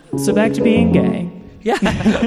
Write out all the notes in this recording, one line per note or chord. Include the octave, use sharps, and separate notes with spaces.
C#3
G#3 D4 G#4 B4
C#3
G#3 D4 G#4 B4
F2
C#3 F#3 A3